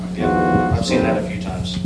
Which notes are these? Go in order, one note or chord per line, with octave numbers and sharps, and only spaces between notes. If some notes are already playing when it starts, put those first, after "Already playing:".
G1 E2 G#2 F4 F#4
B1 F2 G#2 G3 C4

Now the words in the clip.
Yeah, I've seen that a few times.